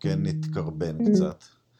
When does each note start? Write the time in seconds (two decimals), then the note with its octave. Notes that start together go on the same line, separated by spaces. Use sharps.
0.04 D#3
1.00 A#3
1.06 G#3
1.14 F#3